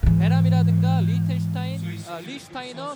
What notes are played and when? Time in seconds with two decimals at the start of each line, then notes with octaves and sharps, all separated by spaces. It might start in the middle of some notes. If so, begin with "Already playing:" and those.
0.03 G#2 E3